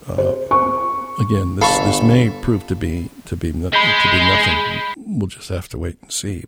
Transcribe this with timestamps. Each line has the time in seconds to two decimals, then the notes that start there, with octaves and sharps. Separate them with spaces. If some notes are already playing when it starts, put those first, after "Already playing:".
0.18 C5
0.51 C#6
1.61 G1 A4 F5 B5 C#6
3.73 G#3 B5 G6 B6